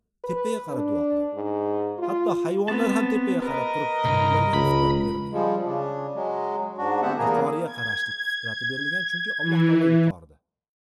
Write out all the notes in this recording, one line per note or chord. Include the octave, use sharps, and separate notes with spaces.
B4
D4
G#2
F4
B3 C4 A5
A#4 B4 D#5
C2 G2
C#2 B5
F3 G3 G#3
C#3 D4
F#3 G#3
G#2 D4 F#4
D2 B3 C4 G4 E5 F#5
E2 A#3 B3 G#4 A#4
G#6
E3